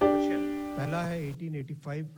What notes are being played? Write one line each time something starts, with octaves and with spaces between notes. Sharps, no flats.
D4 G4 D5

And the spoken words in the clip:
বলেছেন पहला है 1885